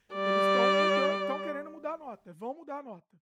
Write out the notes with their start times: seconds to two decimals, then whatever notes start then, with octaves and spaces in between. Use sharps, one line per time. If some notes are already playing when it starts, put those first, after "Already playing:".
0.14 G3 D5